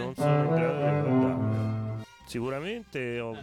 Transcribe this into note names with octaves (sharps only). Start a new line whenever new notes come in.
D3
E3
D3
C3
A2